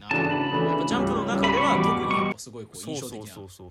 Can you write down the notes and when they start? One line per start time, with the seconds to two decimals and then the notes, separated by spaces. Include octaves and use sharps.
0.11 C#3 E3 A3 D4 F#4 A5
0.31 B5
0.51 C#3 E3 A3 D4 F#4
0.91 C#2 C#3 G3 C#4
1.31 C#2 C#3 G3 C#4
1.44 B5
1.57 C#6
1.71 E2 B2 G3 D6
2.11 B2 G3 C#6